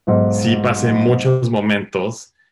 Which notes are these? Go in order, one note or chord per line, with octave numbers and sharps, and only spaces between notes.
B1 G#2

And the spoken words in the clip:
sí pasé muchos momentos